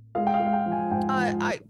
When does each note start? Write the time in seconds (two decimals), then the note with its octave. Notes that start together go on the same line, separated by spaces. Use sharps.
0.15 G#3 F5
0.27 G5
0.34 F5
0.40 G#3
0.47 F5
0.53 G5
0.66 F3
0.72 G#5
0.91 G#2 G5
1.16 F3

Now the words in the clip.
Uh, I